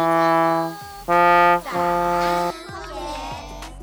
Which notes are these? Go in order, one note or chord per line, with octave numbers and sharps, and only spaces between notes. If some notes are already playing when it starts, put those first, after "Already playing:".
Already playing: E3
F3
F3